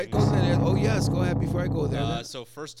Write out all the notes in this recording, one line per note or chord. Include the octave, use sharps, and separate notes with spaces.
A1 G#2 C#3